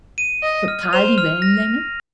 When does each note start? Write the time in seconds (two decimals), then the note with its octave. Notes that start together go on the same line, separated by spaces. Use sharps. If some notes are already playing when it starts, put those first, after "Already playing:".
0.18 D#7
0.42 D#5 D#7
0.68 F6
0.93 C5 F7
1.18 F6
1.42 A#6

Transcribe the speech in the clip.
total die Wellenlänge.